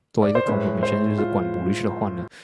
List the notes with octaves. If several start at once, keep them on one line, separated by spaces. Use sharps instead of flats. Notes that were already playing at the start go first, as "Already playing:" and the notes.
D5
C5
A2 G#3 B4
C5
F4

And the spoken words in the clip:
多一个 confirmation 就是关不利的话呢，